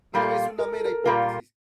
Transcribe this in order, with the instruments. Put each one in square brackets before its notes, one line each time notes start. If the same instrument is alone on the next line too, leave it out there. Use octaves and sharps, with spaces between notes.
[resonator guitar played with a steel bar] A#2 G3 A#3 F4 [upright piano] A4
[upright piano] A#4
A4
A#4
[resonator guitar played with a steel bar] A#2 G3 A#3 F4 [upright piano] A#4